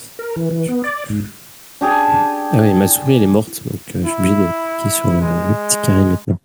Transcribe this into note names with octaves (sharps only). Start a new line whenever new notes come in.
A#4
E3
E3
B3
D5
G#2
D4 G4 G#4 A5
E4
G#3